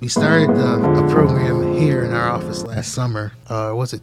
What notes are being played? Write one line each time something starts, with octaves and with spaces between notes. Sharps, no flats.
A2 G#3 B3
A2 G#3 B3
F2 D3 F3 G#3
F2 D3 F3 G#3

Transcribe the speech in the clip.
We started uh, a program here in our office last summer, uh, or was it